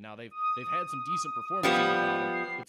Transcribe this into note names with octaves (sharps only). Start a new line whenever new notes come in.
D#6
F3 G3 B3
C7